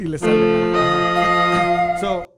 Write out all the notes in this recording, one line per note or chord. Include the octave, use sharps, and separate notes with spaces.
F3 A3
D#5
F5